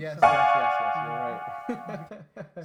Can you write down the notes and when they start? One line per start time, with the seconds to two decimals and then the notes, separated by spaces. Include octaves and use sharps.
0.22 D5 F5 F#5 G#5 C#6